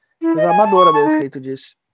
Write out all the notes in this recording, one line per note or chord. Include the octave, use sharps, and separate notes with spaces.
E4
D#5
G#5
A5
C#6
A5
D#4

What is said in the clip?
coisa amadora mesmo, que tu disse.